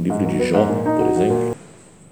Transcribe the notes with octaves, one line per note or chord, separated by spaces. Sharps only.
G#2
F#3
B3
G#2
A#2
D#4
F#4
F#4
A#2